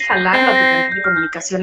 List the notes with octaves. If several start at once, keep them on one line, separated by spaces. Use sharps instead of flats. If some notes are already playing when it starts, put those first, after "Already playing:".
Already playing: A#6 C7 D#7
G6
C4 C7
A#6
C7
G6
F6
G6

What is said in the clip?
jalarlo a tu canal de comunicación